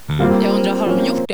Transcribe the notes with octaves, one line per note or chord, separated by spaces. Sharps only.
G3 A#3 C4 F4
F3 A#3 C#4